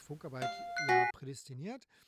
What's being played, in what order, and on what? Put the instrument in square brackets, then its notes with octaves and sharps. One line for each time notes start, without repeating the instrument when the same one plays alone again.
[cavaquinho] F5
[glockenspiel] F#6 C7
[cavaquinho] F#4 [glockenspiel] G#5 B6